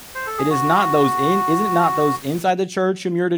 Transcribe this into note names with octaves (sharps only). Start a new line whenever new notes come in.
C5
A4
G#4
F#4